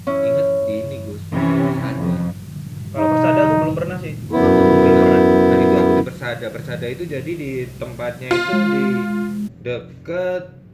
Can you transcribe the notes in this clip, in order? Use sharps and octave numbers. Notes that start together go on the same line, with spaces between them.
C#4 E4
C3 E3 C#4
F2
D#4
F#2 B3 E4
F4
G#3